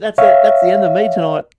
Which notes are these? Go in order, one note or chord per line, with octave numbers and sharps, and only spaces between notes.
C#5 E5 F5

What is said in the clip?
That's it. That's the end of me tonight.